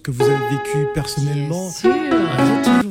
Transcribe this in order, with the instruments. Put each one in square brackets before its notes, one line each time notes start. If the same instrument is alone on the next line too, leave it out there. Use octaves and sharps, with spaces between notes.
[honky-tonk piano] G#4
F#4
E4
C#4
B3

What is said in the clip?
que vous avez vécu personnellement? Bien sûr. Ouais. J'ai toujours